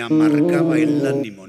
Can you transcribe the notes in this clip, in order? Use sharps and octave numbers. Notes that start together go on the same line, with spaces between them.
D#3
D3
F3
E3
D#3
D3
C#3